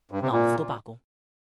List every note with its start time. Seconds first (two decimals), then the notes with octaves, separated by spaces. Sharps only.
0.11 G2
0.22 C3
0.32 A#2